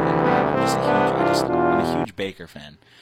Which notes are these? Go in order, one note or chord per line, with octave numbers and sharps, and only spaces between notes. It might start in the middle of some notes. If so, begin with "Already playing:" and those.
Already playing: D2 C3 E3
G3 B3
C2 C3 E3 A3 C4
B3 D4
D4 F4
E2 B2 D4 F4